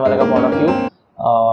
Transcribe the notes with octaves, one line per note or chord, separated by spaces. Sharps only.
G2 G#3
D#3 A#3
G2 C#4
D#3 A#3
C4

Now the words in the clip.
वाले का पॉइंट ऑफ़ व्यू